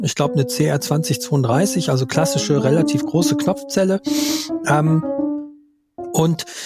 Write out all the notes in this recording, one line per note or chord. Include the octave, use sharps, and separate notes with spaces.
B3
B3
C4
C#4
G#3
A3
D4
D#4
D#4
D4
C#4
D4
D4
D#4
E4
E4
D#4
C#4
D4
F4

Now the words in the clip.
Ich glaube eine CR2032, also klassische, relativ große Knopfzelle. Ähm, und